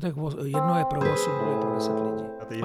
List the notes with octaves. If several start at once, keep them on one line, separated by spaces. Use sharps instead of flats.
C4
G#4 B4 C5
A2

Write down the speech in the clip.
těch, jedno je pro 8, druhé pro 10 lidí. A,